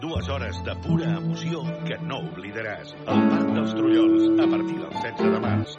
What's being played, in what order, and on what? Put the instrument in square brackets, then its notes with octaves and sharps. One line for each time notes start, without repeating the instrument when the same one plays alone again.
[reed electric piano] F2
E3
[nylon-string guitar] A2 G#3 C#4 F#5 G5 A5
A2
F#3 F#4
F5 A5
F#3 A3 F4 G4 A#4
E2 G#2